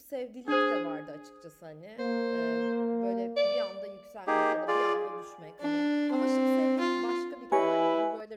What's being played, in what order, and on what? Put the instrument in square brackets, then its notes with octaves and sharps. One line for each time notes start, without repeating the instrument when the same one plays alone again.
[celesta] D4 C5 [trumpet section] G#4
[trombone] A#3 [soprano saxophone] C5
[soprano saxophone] D5
[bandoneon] A#3 G4 G#4 [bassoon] D#4
[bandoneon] F4 D5 [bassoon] G#4
[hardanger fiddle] D4
C4
F4
[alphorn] E4 [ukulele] G4 C#5 D#5 [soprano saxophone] B4 [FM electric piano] G#5